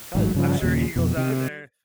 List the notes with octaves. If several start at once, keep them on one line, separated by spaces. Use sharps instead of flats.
A1 G#2 F3 F#3
G2 C#3 F3
D#2 A#2 C#3
F2 B2
C3